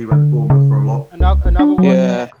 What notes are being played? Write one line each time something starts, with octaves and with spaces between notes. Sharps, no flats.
D3
C#3
C#2
A1
D4
F#3